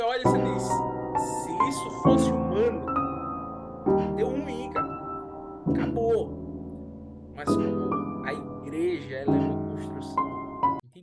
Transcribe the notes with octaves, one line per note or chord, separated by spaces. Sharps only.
B1 B2 G3 C4 B5
A#5
A5
C6
E2 C#3 E3 A3 C4 C#6
E6
D#6
D#2 D#3 G3
E6
E1 D2 C#3 E3
G2 E3 G#3 B3 D#6
D6
F#2 D#3 G#3
C6
B5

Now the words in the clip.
olha e você diz: se isso fosse humano, deu ruim, cara. Acabou. Mas como a igreja ela é uma construção de